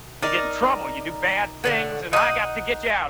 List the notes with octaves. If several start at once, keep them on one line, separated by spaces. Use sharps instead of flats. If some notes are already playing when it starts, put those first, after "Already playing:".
D#4 A#4 D5
A2 D3 F#5
D#4 F#5 D#6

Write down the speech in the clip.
You get in trouble, you do bad things, and I got to get you out